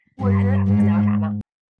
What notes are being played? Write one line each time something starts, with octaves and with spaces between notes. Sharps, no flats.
G2
G#2